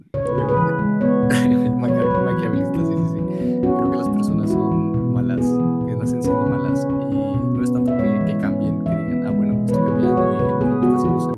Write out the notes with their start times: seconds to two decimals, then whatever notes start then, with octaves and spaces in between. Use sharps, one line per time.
0.14 C#3 C#5
0.25 B4
0.35 C#3 G#4
0.49 B4
0.57 E3
0.79 G#3
1.01 B3 C#5
1.23 B2
1.45 B3
1.66 B2
1.88 F#3 C#5
2.02 B4
2.11 F#3 C#5
2.31 E3
2.53 C#4
2.75 E3 E4
2.97 E3
3.19 F#3
3.41 B3
3.63 C#4 F#4
3.85 C#4
4.06 G#3
4.28 E3
4.43 E4
4.50 E3 F#4
4.72 E3
4.94 B2
5.16 B2
5.38 B3 G#4
5.60 E3
5.81 B2
6.03 B3
6.25 C#4 B4
6.46 C#3
6.69 C#4
6.90 C#4
7.12 C#4
7.34 B2
7.55 B3
7.77 B3
7.88 E5
7.99 G#3 C#5
8.21 E3
8.43 C#4
8.65 E3
8.86 E3 E5
9.08 B3
9.30 G#3
9.52 B2
9.69 B4
9.73 E3 C#5
9.88 G#4
9.96 B3
10.03 F#4
10.17 F#3 C#5
10.39 C#3 B4
10.61 B3 G#4
10.82 B3 F#4
11.04 E3 F#4